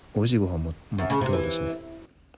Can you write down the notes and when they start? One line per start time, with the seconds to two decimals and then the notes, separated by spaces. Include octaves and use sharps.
0.98 F#2
1.10 C#3
1.21 C3
1.33 E3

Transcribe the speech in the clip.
美味しいご飯もも作ってもらったしね。